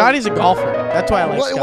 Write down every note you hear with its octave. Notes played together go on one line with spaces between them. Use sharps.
A#2 G#4
A#4
B3 C#5
D#5
B3 E5
G5
G3